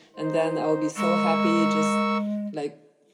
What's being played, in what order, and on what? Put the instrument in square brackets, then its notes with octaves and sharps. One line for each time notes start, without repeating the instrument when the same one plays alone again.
[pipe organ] D#4 C5
[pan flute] G#3 [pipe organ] A#4 C#6 E6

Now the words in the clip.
and then I'll be so happy just like